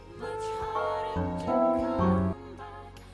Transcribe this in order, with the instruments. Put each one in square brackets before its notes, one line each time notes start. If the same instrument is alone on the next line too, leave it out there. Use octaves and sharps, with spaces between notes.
[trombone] A4 [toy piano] B4
[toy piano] B4 G#5 C#6 [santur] D#5 F5 A5
[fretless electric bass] F2 [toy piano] D4 C#5 B5
[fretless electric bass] B3 [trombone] C4 [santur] E4 [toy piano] F#5
[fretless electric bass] F#2 F#3 [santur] G4 [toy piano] A5 C#6 D6